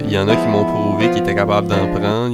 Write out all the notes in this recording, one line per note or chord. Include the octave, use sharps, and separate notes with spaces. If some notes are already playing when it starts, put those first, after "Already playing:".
Already playing: D3 C4
F3 G#3 B3 E4
F3 B3 F4
F3 G#3 D4 F4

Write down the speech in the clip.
il y en a qui m'ont prouvé qu'il était capable d'en prendre